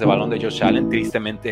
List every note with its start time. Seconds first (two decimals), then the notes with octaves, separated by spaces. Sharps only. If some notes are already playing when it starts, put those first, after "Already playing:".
0.03 D3 F3 A#3 D4 F#4
0.63 A1 A2 E3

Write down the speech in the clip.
de balón de Josh Allen. Tristemente,